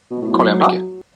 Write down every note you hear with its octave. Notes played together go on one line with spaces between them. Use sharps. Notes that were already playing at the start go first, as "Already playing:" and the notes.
B2
A2
F#3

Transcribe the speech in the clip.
kollar jag mycket.